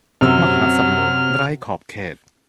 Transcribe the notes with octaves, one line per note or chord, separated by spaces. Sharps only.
F#2 C3 F#3 E6 F6